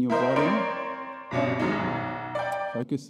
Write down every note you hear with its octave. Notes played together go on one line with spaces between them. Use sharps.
E4 A#4 C5 D#5
C4 A#4 C#5 D5 C6 D7
G2 B2 C#4 D4
G#1 F#2 F#3 G#3 D#4
B1
D5 G5